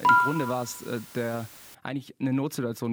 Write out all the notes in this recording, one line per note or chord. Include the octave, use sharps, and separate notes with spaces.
B5 F6